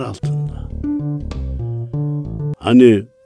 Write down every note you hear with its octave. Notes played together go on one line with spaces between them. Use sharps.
D3
D1
D1
D4
D3
D1
C2
A#2
D3
A1
D3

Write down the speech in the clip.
altında. Hani